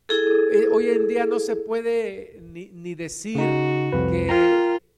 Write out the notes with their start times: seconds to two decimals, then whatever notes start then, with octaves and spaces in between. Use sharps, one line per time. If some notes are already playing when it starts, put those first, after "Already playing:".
0.09 E4 G#4 A4
3.35 C#3 D#4 F#4
3.92 C2 F2 B4
4.29 F4 A#4 G5 A#5